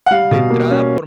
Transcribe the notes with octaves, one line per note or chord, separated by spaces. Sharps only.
F#5
G3 F5
B2
A#3
C#4